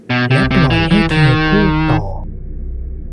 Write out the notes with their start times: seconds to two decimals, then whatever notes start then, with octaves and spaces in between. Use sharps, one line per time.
0.10 B2
0.31 C3
0.51 C3
0.70 E3
0.91 E3
1.11 D#3